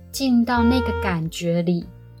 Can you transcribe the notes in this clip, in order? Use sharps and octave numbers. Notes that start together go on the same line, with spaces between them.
E2 A#4